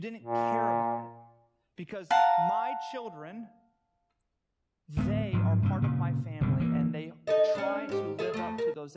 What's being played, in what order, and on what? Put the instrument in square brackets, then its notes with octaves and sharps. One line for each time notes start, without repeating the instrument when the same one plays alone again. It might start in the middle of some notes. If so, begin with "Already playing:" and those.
[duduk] A#2
[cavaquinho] F5 F#5 A5 A#5
[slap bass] D1 G#3 B3
G#2 F3 F#3
G2 C3
A#2 C#3
F#1 B2 D3 G3
E3 A#3
[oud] D#4 A4 D#5
C#4 D4
G#2 G4
G#4 A4 E5
F2 A3
A#4